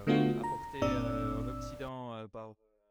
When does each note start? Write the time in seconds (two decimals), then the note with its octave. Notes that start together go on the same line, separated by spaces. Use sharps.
0.07 D3 A3 B3 D4 F4 F#4
0.43 A#5
0.82 G1 A#2 C4 D4 D5 E6